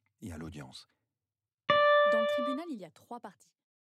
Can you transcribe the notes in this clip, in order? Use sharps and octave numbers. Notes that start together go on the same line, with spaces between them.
D5